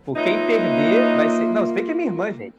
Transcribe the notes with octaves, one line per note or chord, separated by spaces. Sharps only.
E3 F#3 A#3 D#4 F4 E5